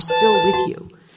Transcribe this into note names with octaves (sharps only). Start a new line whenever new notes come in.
B4 A5
B4
F#4